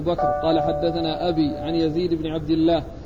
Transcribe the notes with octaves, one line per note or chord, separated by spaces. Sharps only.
D5 F#5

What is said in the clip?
بكر قال حدثنا أبي عن يزيد بن عبد الله